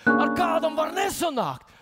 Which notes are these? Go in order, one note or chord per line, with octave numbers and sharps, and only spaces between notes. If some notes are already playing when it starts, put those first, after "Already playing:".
A#3 C#4 D4 G#4 C#6 F#6